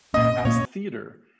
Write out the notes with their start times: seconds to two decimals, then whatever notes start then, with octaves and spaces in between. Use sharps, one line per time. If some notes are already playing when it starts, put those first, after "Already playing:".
0.14 A#2 A#3 C#4 D#5
0.45 A#2 A#3 C#4 C#5